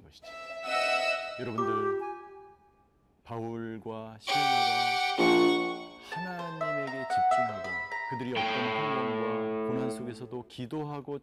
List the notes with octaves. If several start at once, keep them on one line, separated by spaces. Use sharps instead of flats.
E5
D#5 E5 F#5 E6
F4 G4 D6
G#5
G4 F#5
A#1 F#5 C#6
A5
C5
E5
A#5
F#5
E5
C5
B5
A#5
A2 G5